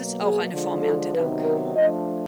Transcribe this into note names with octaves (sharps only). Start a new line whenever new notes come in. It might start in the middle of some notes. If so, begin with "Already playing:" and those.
Already playing: B2 F#3 A#3
G#4
D3 F3 G#3
A4
C3 D#3 F#3 B3 D#4 B4
A#4
F3 A3 D4 D#5